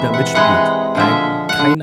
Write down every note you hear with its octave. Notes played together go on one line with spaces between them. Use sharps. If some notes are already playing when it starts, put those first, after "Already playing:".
Already playing: C3 E3 G#3 E5
F#5
C3 E3 G#3 F#5
D3 F3 G#3 E5
F#5
D3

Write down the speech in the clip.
da mitspielt, ein, kein